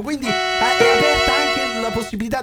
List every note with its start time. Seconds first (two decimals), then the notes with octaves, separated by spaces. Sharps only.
0.24 F#4 E5
0.80 A#4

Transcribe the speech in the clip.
Quindi eh, è aperta anche la possibilità